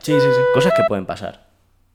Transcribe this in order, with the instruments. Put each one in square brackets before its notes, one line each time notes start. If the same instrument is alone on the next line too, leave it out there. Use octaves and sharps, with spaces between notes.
[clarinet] B4
E5